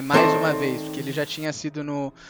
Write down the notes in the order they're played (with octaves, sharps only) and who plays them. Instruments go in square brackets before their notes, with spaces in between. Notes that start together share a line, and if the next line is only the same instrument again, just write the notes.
[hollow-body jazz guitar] D#3 C4 A4 D5 E5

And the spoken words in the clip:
Mais uma vez, porque ele já tinha sido no,